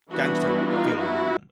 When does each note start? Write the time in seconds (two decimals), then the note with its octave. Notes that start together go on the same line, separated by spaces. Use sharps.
0.10 E3 G3 B3 D4 E4 F#4
0.69 D#4 F4
0.98 E4 F#4